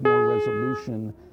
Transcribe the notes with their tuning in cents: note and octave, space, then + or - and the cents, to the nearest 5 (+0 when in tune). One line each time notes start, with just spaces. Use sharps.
G#4 +25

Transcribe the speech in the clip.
more resolution